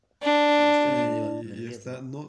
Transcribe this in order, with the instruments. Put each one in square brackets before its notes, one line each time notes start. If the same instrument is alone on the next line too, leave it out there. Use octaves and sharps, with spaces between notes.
[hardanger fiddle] D4